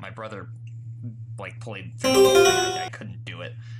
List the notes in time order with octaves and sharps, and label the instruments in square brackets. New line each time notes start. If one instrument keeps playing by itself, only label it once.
[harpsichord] C4
G4
C5
F4
F#4